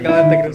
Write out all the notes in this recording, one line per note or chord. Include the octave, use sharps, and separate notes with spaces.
E4
D#3